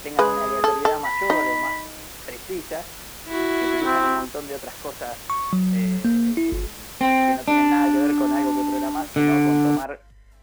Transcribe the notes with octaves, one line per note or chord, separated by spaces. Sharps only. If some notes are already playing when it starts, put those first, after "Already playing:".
G#3 G#4 B4
A4
A4
B5
D#4
E4 F#4
C4
C#6
F#3
A#3
E4
G1
C4
D4
D3